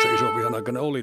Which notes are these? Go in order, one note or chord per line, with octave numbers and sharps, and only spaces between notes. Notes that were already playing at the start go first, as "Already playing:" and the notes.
Already playing: A4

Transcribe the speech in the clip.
se iso vihan aikana oli,